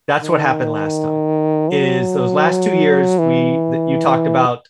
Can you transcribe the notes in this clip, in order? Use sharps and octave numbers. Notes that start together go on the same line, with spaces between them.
D#3
F#3
E3